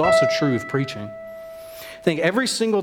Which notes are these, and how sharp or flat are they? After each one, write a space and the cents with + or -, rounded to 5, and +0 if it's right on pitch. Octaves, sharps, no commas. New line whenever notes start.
E5 -15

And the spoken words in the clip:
also true of preaching. I think every single